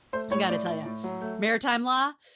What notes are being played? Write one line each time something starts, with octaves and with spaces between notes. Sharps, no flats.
A3 C5
A2 C#5
A2 D5
A2
A2
F#3
A3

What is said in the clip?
i gotta tell you maritime law